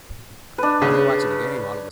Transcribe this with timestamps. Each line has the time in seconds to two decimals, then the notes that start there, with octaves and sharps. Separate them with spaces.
0.58 D4 B4
0.82 C#3